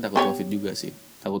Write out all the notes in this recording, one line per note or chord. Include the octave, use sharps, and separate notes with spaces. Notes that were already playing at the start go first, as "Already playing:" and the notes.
B3 G4 C#5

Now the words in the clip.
takut covid juga sih takut